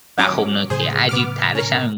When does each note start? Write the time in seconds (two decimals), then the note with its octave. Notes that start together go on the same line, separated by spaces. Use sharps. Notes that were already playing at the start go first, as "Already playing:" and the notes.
0.18 F#3 C#4 D6
0.70 A2 C#3 F#3 G#4 C5
1.09 B3 D6 F6
1.55 C#4 A#4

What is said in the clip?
و خب نکته عجیب ترش هم این